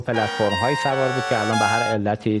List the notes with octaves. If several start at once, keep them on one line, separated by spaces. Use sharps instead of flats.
B3 C#4 A#4 G5
C5 A#5
G4 A4 C#5 F#5
F5 G#5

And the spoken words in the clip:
پلتفرم های سوار بود که الان به هر علتی